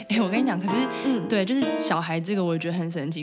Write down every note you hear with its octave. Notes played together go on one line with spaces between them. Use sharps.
F#3 G3 G#4
D4
E3 A#3 E4 G4 G#4 C5 A#5
A3 A#3 D#4 E4 A#4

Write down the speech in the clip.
哎，我跟你讲，可是，嗯，对，就是小孩这个，我也觉得很神奇。